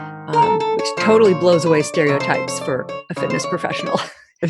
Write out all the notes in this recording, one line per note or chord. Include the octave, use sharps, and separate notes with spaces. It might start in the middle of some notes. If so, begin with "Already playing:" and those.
Already playing: G#2 D#3
A#4
A4
A4
C#5
A#2 F3 C5
C#5
C#5
B4
D5
C#5
F2 C3 C#5
C5
C5
C#5
D5
C#5
E2 C#3 C#5
C5
C#5
C#5
D5
C#5